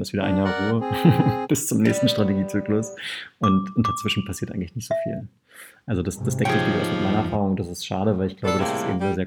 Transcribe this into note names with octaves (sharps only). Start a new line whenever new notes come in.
D4
A#4 D5 F#5
C4 G#4
G3 B3
D6
D6
E5
G#2 C3
F3 D#4 G#4 C#5 G5
E2 G2
B3 D4 A4
A2 C3 G3 G#3 A#3 E4
G3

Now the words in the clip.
ist wieder ein Jahr Ruhe bis zum nächsten Strategiezyklus und, und dazwischen passiert eigentlich nicht so viel. Also das, das deckt sich durchaus mit meiner Erfahrung. Das ist schade, weil ich glaube, dass es eben eine sehr